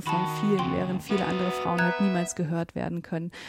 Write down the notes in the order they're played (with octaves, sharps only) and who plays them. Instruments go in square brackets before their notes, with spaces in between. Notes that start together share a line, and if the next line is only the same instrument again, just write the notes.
[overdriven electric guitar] D#3 [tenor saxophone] F#4 [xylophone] A5 B5
[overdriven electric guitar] D#2 C#3 [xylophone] G5 C6
[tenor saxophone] B3 [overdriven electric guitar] F#4 E5
[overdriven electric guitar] E5 [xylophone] A#5 F#6 G#6